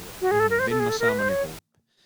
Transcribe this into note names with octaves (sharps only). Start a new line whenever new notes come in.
F#4
G#4
A4
A#4
C5
A4
G#4
A4
A#4
B4
C5
C#5